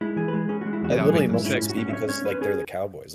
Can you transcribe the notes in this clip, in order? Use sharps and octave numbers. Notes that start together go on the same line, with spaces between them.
G#3 E4
E3 G#4
B4
G#3 G#4
C#4 G#4
G#3 F#4
E4
E2 F#4
G#4
F#3 F#4
G#2 G#4
G#2 E4
C#4 E4
G#2
F#4
C#4
E5
C#4 C#5
C#4 C#5
C#4 B4
C#4 G#4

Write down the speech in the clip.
Yeah, I that literally make must just be because like they're the Cowboys.